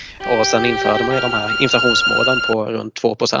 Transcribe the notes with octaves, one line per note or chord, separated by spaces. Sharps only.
G4
F6
F6